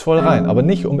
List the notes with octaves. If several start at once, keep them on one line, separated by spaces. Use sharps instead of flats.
F3 C4 C#4 G#4 E5 E6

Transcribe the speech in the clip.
voll rein. Aber nicht, um